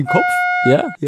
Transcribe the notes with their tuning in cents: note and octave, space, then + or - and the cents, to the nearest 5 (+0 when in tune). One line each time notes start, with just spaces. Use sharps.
F#5 -45